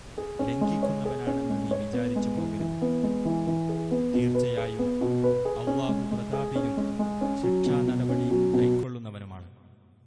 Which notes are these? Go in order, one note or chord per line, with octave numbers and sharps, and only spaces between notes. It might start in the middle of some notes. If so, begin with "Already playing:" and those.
G#4
C#4
G#3
C#5
G#4
C#4
G#3
C#5
B3
G#3
E3
E3
B3
G#3
E3
E3
G#4
B3
B2
B4
G#4
B3
B2
B4
G#4
C#4
G#3
G#3
G#4
C#4
G#3
G#3
C#4
F#3
B2
B2
C#4
F#3
B2